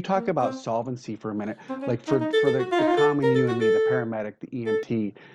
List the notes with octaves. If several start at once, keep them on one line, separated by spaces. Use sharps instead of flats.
A#3
C4
C4
C#4
D#4
D#4
A4
A4
F#4
F4
D#4
F4
A4
A#4
A4
F#4
A4
A4